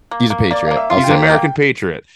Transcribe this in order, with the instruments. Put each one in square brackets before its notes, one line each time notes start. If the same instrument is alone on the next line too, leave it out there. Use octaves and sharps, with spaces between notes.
[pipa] A#3
A#3
[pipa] A#3 [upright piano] D5
[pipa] A#3 [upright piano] F5
[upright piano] E5
[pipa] F4
[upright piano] G5
[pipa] A#3
[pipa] A#3 [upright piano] G5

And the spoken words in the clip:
He's a patriot. I'll he's an that. American patriot.